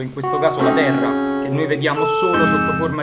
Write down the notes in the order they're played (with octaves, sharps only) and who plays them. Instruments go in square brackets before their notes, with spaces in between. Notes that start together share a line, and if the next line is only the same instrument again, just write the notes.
[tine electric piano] F#4
[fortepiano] A3 C4 D#4 [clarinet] C#4
[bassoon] C#3
[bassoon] A4 [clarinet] E6
[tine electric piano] F2 G6 [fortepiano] G#2 [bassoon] G#3